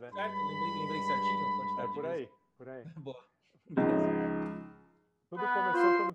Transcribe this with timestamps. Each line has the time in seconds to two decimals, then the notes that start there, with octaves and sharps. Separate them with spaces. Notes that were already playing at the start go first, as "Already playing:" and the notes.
0.13 G2 G#3 B5
3.77 C#2 F3 D#4
5.37 B3 B4
5.74 F4 C5 C6